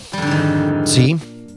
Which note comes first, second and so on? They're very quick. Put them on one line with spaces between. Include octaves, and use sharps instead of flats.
G3 F2 D3 G#2 D#3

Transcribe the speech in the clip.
Sí,